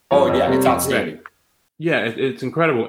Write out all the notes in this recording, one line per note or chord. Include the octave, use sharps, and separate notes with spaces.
G2 F3 C#5
F2
C3 G3 C4
F2